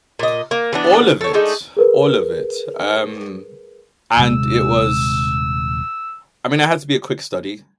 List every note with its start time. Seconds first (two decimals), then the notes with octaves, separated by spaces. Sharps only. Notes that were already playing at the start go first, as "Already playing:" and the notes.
0.19 A#2 D#5
0.51 A#3
0.73 E3 B3 D4
1.21 A4 C#5
1.34 G#3 A3 D4 D#4
1.77 G#4 A#4 B4
4.17 D#1 C3 G#3 E6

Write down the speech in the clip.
All of it. All of it. Um and it was i mean i had to be a quick study